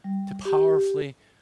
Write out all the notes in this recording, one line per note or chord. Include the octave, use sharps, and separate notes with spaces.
G3
G4